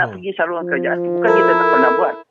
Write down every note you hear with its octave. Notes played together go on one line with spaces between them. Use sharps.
F3
E4 A4 A#4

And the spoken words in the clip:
Nak pergi saluran kerajaan itu bukan kita tak pernah buat.